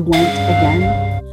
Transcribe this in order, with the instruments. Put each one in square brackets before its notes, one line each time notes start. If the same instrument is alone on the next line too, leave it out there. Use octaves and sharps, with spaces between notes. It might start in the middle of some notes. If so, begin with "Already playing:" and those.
[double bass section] G2 C#3 [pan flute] F5